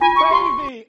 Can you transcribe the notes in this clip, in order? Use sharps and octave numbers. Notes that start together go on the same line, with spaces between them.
F4 G#5
C#6
G4 C6